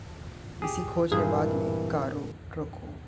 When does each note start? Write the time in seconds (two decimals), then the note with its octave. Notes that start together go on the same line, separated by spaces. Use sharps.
0.62 G4 G#4
1.12 G2 A#2 E3 G#3 C4 G#4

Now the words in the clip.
इसी खोज ने बाद में कारों, ट्रकों,